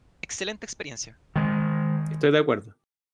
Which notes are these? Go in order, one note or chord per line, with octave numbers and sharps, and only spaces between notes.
D#3 G#3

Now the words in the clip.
excelente experiencia. Estoy de acuerdo.